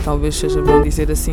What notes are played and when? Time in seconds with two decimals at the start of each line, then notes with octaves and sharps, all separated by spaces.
0.39 F#4
0.67 D4 A4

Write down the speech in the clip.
Talvez seja bom dizer assim.